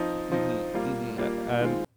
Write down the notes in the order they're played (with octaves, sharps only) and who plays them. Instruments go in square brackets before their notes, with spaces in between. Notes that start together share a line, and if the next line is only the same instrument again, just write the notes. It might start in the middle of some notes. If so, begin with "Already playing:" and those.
Already playing: [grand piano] F3 C4 D#4
F3 C4 D#4
G3 A#3 F4
G3 A#3 F4
D#3 G#3 C4 F4